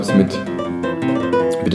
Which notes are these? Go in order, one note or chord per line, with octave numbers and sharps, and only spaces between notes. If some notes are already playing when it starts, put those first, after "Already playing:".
C3 C5
C3
C5
F2
D5
F2
E3 C5
C3
C5
D5
F2 C5
B4
E3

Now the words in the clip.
es mit, mit